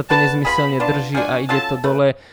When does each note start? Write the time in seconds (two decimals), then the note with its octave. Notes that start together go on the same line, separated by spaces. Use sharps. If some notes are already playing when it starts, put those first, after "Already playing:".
0.10 B3 D4 F#4 B4 A5
0.45 B3 F4 G#4 B5
0.80 B3 D4 F4 A5
1.14 F3 G#3 D4 F#4 G#5
1.49 F#3 C#4 F4 A4 A5
1.84 A3 B4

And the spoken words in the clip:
to nezmyselne drží a ide to dole,